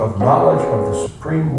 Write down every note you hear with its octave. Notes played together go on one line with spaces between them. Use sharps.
C#3 E3 B3 C4